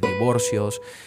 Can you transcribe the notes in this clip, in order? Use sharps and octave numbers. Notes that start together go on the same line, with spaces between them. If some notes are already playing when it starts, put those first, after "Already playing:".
B4